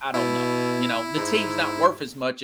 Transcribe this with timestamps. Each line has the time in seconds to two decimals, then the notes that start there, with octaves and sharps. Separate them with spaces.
0.14 B2 E4
1.16 G#2